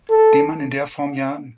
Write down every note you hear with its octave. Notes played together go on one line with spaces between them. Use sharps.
A4